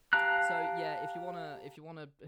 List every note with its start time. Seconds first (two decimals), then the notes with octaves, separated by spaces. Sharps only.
0.13 G4 F5 A5 A#5 F#6